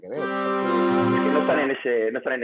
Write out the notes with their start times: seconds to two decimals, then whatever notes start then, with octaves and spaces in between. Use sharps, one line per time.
0.18 G3 C4 G4
0.64 F4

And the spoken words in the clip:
que ver, o sea, es que es que no están en ese no están en